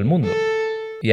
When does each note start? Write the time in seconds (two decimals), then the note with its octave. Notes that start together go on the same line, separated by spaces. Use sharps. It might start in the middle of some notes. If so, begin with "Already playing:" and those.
0.23 A4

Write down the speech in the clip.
el mundo y